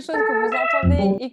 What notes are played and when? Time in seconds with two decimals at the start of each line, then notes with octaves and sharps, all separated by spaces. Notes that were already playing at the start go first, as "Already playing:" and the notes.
0.14 A4
0.52 E5
0.83 F2
0.98 G3